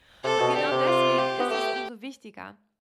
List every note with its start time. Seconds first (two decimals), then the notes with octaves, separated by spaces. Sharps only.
0.24 C3 A4
0.40 B2
0.56 D3 G4
0.72 C3
0.87 F4
1.18 G4
1.40 B3
1.50 A3 G4